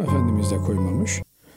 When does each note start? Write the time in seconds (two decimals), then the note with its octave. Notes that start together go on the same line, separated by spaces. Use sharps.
0.07 F#2 D3 C5
0.42 C5
0.77 B4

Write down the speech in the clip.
Efendimiz de koymamış.